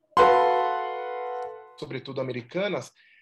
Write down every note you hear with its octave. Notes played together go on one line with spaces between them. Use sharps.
F#4 A4 B4 F5 F#5 C6